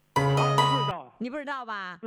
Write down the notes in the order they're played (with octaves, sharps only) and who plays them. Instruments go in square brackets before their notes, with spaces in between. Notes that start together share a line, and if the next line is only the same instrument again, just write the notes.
[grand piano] C#3 [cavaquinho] B5
[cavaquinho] D#5
B5